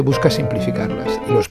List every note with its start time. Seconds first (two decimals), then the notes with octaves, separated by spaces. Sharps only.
0.11 B2 A#4 C5
0.27 A3
0.42 B2
0.58 F#3
0.74 A3
0.90 C4
1.05 A3 A4 B4
1.22 C4
1.29 G#4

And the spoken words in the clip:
busca simplificarlas y los